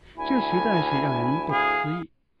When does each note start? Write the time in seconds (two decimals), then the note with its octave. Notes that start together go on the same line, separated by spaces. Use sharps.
0.18 D2 E4 G#5
1.51 G#4 F5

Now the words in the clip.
这实在是让人不可思议。